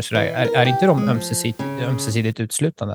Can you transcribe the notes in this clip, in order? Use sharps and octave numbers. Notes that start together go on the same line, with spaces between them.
E3
A#4
G4
G#3
F3
C#3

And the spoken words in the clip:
Så där. Är, är inte de ömsesidigt, ömsesidigt utslutande?